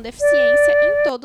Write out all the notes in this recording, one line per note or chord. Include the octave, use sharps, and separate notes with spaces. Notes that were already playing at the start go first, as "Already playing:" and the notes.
D5